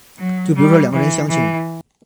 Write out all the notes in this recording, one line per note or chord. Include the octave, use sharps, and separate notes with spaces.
F#3
G3
E3
E3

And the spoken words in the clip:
就比如说两个人相亲。